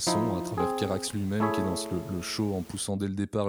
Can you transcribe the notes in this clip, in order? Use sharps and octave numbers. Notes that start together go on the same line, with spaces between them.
F3 D#4 E4
C4 G#4
A3 E4 G#4 C#5 E5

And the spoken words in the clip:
son, à travers Carax lui-même qui lance le, le show en poussant dès le départ